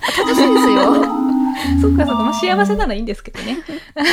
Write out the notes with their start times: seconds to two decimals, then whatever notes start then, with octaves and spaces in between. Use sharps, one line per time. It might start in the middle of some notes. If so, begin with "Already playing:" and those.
0.22 C4 D#4 E4 B5 D#6
0.80 A#3 C#4 E4 G#4 A4
1.10 C4 D4 D#4
1.61 E2 C#4
2.08 A3 A#5 D6
2.48 G3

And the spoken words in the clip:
楽しいですよ。そうかそうか。まあ、幸せならいいんですけどね。